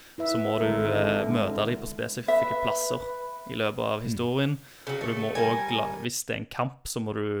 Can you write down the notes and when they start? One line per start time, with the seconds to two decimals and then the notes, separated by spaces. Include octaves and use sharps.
0.18 E4 B4 E5
0.58 G#1 D3 G#3 A4 A#4
2.28 B4 E5
4.87 C#3 F#3
5.01 A3
5.35 G3 A#4 G#5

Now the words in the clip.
så må du uh, møte dem på spesifikke plasser i løpet av historien. Og du må òg, hvis det er en kamp, så må du